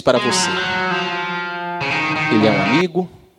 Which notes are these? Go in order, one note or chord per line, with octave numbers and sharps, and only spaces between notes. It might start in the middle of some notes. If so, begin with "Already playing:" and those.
G#3
F#3
F3
F#3
F3
C#3
D#3
D#3
C#3
D#3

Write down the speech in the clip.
para você? Ele é um amigo?